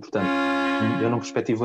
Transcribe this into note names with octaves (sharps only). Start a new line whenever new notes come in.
C#4 F4